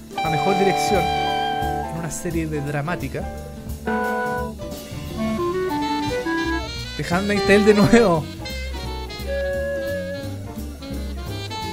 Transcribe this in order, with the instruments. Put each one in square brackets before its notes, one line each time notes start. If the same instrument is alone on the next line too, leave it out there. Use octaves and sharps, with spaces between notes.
[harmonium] D3 [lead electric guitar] G5
[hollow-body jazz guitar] A3 [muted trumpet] B4 [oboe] F#5
[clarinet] A3
F4
F#4
D4
D4
B4
E4
E4
[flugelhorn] G4
G3
[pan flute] C#5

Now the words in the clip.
a mejor dirección en una serie de dramática. Handmaid's Tale de nuevo.